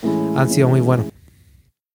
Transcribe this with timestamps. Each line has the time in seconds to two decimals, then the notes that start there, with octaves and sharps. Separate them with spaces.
0.03 A2 E3 G#3 C#4 E4
0.49 A2 E3 G#3 C#4 E4